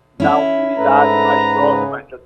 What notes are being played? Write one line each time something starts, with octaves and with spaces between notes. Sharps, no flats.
C#4 E4
G#2 A3 B4 A#5
C#3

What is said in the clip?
na unidade mais próxima